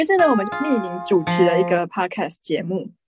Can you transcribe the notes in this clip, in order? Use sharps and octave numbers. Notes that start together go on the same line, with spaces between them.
G#4
F4
F3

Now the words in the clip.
于是呢，我们就匿名主持了一个 Podcast 节目。